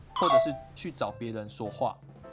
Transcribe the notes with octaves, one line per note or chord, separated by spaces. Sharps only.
B5
C#6
E5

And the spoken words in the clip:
或者是去找别人说话，